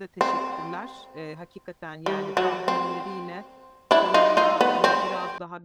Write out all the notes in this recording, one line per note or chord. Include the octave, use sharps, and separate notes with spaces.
C4
G3
F#3
C4
D4 E4
D#4 F4
D#4 F4
B3
C4